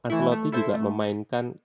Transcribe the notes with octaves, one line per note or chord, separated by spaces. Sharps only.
E3 A3 E4
A3
E4 A4 C5 E5
A3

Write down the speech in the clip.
Ancelotti juga memainkan